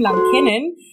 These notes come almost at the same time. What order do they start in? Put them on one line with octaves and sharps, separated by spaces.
C6 A4 C5 F#4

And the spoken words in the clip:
lang kennen,